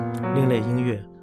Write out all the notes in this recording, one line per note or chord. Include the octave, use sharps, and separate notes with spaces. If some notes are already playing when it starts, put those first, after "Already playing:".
Already playing: A#2 B3
F#3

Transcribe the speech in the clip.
另类音乐、